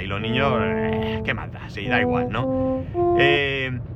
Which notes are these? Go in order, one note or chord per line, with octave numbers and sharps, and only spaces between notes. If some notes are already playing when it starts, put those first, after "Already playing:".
A3
B3
C4
F4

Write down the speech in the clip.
Y los niños, eh, ¿qué más da? Sí, da igual, ¿no? Eh,